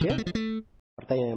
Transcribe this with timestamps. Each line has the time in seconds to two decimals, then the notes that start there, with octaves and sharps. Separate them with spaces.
0.01 D#3
0.10 C3
0.18 A3
0.26 F3
0.35 A3